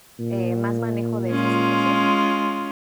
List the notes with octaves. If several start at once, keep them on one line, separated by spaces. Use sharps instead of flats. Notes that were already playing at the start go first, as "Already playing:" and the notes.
A#2
G#3 C#4 F4